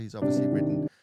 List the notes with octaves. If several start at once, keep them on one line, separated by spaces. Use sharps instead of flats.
C3 D4
C3
D#3
D#3